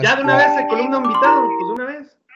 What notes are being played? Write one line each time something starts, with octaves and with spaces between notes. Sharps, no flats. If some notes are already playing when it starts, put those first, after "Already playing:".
D4 G4 D5 A5
G5
A5
D6
C6
E4 G4 A#4 A#5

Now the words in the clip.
Ya de una vez, el columna invitado, pues de una vez.